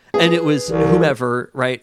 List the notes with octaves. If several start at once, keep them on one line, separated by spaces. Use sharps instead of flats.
G#4 B4
C2 E3 G4 A#4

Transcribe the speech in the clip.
and it was whomever, right?